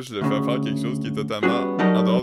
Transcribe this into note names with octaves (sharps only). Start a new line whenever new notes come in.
D2 C#3
G3 B3 C#4 F#4 G#4
F#3 G3 D#4 A4 A#4 D#5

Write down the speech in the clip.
je le fais faire quelque chose qui est totalement en dehors